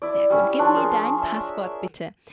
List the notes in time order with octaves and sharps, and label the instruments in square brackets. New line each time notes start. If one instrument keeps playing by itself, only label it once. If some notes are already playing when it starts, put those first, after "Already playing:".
[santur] E4 D5
G3 C#4 E4
F3 D4 C#5 C#6
G#4 A#4 A5
E5